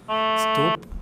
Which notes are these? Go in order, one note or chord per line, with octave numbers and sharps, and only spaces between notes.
A3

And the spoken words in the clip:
de topo,